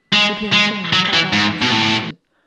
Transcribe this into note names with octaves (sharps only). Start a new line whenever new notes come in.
G#3
G#3
F#3
E3
G#2
B2
A2